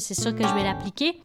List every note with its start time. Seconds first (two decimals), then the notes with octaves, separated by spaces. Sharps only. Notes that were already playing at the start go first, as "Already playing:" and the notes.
0.18 A#2 A3
0.43 D3 C#4 G4
0.59 D#1 G#1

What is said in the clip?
c'est sûr que je vais l'appliquer.